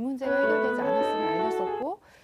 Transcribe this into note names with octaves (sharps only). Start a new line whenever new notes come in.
C#4 B4
A3
B3
C#4 A4
D#4
E4
F#4
G#4